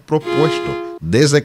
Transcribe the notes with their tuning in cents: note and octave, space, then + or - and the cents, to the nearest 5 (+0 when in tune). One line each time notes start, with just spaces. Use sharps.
F4 -10 G#4 +0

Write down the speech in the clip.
propuesto, desde